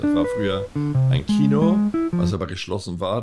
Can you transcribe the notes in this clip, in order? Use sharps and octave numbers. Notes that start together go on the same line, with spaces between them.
D4
B4
D3
C3
G#3
G#3
E4
F3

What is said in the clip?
Das war früher ein Kino, was aber geschlossen war.